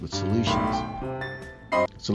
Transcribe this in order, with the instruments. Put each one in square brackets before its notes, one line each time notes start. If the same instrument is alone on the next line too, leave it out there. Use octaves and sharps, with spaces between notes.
[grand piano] G2
B1 A2 D#3 B5 C6
G5
C3
A6
F#2 C4 D#5 B5 C6 C7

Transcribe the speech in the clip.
with solutions. So